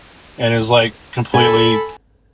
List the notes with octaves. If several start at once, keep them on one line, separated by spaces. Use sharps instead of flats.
A4 G#5 B5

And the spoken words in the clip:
and is like completely,